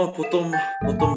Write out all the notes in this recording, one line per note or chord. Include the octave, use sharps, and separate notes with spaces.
A4 F5 E7
G5 G6 A6
G#1 F#3 A#3 A4 E5
E2 A#2 E3 G#5 A5 C#6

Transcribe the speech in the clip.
a potom, potom